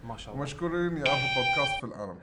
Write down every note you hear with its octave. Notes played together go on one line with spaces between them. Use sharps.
G5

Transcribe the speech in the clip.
ما شاء الله. مشكورين يا أرهب بودكاست في العالم.